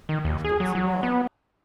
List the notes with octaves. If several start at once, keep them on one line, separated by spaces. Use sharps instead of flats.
D#3
D#2
G#4
F#3
F#3
B3